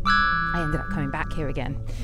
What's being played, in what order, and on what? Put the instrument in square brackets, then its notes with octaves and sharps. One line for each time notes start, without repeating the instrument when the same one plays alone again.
[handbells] D6 E6 F#6 G#6